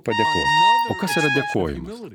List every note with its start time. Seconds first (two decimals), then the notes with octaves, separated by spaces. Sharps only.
0.11 A#5
0.44 A#5
1.09 G#5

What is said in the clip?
padėkoti. O kas yra dėkojimas?